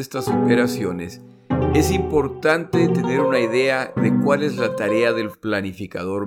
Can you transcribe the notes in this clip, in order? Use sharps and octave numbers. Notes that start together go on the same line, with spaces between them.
G4
B2 G3 B3 G#4
E2 C3 D#3 G3 C4 G#4
G4
F#4
G4
C3 F3 A#3 F#4
G4
A#4
C5
C#5
C3 D#3 G3 B3
C5
C5